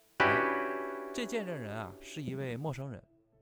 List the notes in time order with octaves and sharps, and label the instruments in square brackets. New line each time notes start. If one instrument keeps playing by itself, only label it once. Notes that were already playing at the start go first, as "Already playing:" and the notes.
[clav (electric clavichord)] C#4 D4 E4 F#4 G4 B4